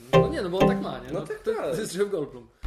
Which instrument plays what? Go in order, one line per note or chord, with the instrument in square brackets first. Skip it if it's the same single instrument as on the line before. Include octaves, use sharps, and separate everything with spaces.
[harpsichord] C2 C3 G3 C4 C5
F2 D3 G3 C4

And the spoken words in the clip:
No nie, no bo on tak ma, nie? No tak, to, tak. to jest Jeff Goldblum.